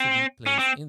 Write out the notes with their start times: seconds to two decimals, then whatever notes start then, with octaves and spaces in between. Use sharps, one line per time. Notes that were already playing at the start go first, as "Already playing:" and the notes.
Already playing: C4
0.46 C#4
0.59 C4